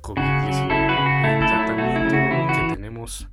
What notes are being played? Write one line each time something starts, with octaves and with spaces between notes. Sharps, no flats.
C#3 F#4
F#3
C#3 E4 A4
F#4 B4
C#3
F#4
A3 E4 A4
E4 A4
F#3
E4
A3 F#4
E4
C#3
F#4
E3 E4
F#4
E3